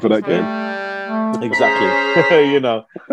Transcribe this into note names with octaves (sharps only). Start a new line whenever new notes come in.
G3 A3
A3
C#4 G#4 C5 A#5 B6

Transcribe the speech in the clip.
for that this game. Exactly. you know,